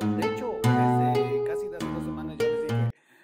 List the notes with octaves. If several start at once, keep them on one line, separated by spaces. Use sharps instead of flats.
G#2
A4
B2
G#4
D#2
A#4
A#2